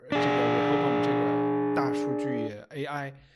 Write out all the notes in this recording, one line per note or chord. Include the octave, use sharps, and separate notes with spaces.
D4 G#4